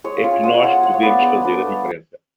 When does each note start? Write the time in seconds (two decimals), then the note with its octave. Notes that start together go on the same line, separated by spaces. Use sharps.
0.04 G#3 C#5
0.17 F5
0.24 C#4 F4
0.31 G#5
0.43 G#3 F#5
0.54 F#5
0.63 C#4 F4 G#5
0.73 F#5
0.83 G#3 F5
0.94 C#5
1.03 B3 D4 D5
1.22 G#3
1.42 B3 D4
1.62 A3